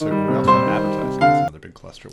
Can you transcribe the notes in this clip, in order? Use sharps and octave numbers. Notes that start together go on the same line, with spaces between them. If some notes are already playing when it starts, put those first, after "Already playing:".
Already playing: D#3
G3
C3
G3 C5
D#3
G3
C3
D3 F5